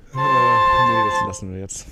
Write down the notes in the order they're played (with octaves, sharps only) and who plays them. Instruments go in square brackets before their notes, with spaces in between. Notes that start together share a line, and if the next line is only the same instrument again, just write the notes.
[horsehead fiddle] C5 A5